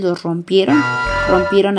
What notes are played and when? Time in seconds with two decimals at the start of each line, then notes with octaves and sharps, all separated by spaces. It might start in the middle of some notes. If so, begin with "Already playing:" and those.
0.69 B2 A#4 B5 F6
1.05 F1 D5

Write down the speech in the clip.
los rompieron, rompieron